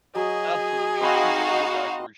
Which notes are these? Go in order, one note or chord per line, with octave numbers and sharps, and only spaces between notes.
F#3 G#4 D#5
C4 D#4 F#4 F5 B5 E6